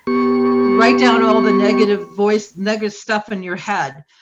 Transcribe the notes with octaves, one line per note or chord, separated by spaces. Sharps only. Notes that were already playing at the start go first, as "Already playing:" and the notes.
B3 G4 C#6